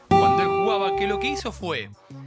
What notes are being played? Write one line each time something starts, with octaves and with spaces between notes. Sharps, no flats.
G4